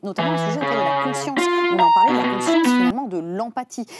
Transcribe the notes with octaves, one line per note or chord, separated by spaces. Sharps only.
E3
C#3
F4
A#5
B2
B2
E4
B3